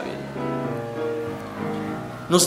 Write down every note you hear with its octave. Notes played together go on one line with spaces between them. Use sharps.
C#2
C#3 G3 B3 E4
A#2
A#3 D#4 A#4
G#1
G#2 D#3 A#3
B1